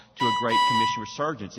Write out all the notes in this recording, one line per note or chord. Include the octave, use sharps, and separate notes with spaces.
B5
B5